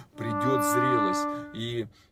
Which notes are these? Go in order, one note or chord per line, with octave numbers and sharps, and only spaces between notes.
D4